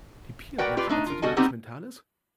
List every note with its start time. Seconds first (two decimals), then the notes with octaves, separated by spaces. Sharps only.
0.58 F#4 A#4 B4 D5 F#5 G5
0.77 F4 G4 B4 D5
0.89 A3 D4 D#4
1.06 F4 A#4
1.22 B2 G3 F#4 A4 D#5 G#5
1.36 G3 B3 C4 D#4 G4